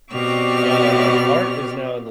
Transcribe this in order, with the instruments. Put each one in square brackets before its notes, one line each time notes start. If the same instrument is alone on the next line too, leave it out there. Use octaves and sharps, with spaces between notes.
[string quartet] B2 C4 G4 D5 C#6 F6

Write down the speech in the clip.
Uh, Art is now in the